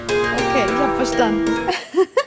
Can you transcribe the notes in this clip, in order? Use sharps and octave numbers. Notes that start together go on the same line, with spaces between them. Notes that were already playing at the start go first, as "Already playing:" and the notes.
Already playing: A#2
G#4 C5
A#3
G4 A#4
E3
A#3
A#4
E3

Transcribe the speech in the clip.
Okay, ich habe verstanden.